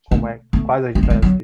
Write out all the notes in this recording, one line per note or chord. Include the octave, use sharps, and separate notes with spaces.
A3
A3
G#3
A3
G#3
F#3